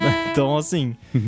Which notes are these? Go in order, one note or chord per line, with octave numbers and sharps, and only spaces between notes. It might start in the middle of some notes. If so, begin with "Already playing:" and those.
Already playing: E4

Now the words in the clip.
Então, assim,